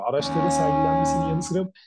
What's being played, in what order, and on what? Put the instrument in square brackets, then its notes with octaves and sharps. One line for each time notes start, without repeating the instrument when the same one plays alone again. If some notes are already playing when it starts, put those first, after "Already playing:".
[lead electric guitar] D#2 [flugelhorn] C#4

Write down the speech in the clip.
araçların sergilenmesinin yanı sıra